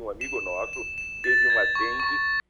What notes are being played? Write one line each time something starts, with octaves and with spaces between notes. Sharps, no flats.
E7
E7
E7
A6
G#6
C#6
C#6